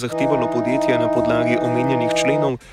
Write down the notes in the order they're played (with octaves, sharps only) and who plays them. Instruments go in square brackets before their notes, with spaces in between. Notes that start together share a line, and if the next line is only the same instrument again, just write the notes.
[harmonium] E3 D#4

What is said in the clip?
zahtevalo podjetje na podlagi omenjenih členov,